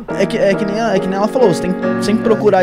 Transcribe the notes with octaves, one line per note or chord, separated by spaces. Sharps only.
E3 A#3 D#4 A#4 E5
E3 A#3 D#4 A#4 E5
F#3 A#3 C#4 G#4
F#3 A#3 C#4 G#4
A#2 F#3 C#4
A#2 F#3 C#4